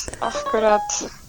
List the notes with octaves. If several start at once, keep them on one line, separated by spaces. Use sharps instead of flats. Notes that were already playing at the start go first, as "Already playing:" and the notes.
G5
D5
C#5
D#5
G#5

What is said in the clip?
Akkurat,